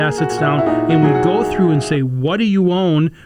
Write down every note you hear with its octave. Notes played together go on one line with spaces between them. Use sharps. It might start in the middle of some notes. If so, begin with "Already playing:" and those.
Already playing: A#3 G#4
F#4
A#2
F#4
E4
E4
A#2 D#4
F#4
F#3 G#4
F#4